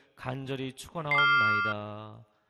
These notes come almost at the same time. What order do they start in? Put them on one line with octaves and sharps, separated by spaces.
C7 D6 F6